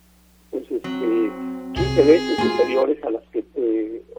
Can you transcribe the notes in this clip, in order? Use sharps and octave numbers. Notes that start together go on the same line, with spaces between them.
F#3 C4
C2 C3 G#4
G#2 A3 A#3 F4 F#4 G#5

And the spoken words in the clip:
pues este 15 veces superiores a las que eh,